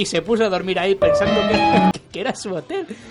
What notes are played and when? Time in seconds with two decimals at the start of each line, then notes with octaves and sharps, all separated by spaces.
1.02 D5
1.25 G#3 D#5 E5
1.52 E4 G#5
1.73 F#3 D4